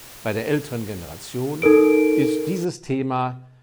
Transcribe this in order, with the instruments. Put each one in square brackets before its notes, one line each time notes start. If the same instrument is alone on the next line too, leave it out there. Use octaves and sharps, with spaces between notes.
[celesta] D#4 A4 A#4 D7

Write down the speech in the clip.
bei der älteren Generation, ist dieses Thema